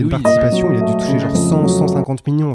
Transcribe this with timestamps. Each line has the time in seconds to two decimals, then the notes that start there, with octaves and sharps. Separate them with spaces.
0.24 A#2 D#5
0.52 F#3
0.80 A3
1.08 C#3
1.35 F2
1.63 F#3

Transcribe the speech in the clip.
une Oui. participation, il a dû toucher genre 100, 150 millions.